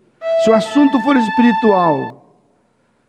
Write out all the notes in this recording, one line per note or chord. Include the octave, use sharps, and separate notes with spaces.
E5
A5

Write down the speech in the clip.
se o assunto for espiritual,